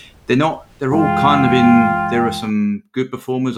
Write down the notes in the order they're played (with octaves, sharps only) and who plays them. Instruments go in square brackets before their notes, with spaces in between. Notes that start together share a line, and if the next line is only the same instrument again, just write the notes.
[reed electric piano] F#2 E3 G#3 [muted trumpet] F4 [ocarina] G5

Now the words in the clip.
they're not. They're all kind of in. There are some good performers.